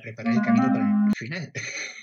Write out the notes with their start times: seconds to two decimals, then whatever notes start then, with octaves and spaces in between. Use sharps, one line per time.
0.24 A#3
0.36 G#3
0.46 A#3
0.58 C4
0.69 G#3